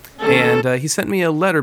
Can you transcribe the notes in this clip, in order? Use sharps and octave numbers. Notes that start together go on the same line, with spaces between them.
D#3 A#3 C#4 A4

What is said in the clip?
And uh, he sent me a letter.